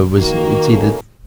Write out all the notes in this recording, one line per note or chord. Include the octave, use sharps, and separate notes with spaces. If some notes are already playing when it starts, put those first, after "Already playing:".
D#3 A#3 F#4
C#3 A3